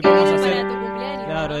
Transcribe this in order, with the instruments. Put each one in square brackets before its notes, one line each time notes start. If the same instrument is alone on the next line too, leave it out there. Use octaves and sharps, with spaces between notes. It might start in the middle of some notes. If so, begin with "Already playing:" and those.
[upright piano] G3 D4 G4 D5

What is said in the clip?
que podemos viene hacer para tu cumpleaños, claro, ¿no?